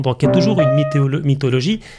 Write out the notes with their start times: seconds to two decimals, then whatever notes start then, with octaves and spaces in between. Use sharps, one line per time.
0.23 C3 G3 D5
0.58 D#5